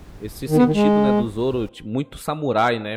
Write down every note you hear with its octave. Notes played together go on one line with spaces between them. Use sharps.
D#3
B3
D#3
G#3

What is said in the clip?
esse sentido, né, do Zoro, muito samurai, né?